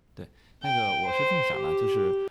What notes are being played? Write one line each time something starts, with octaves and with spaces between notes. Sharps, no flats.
G5
C5
G4